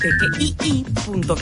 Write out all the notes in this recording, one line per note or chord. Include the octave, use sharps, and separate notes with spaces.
G#6 A#6
G6 A6
F#6 G#6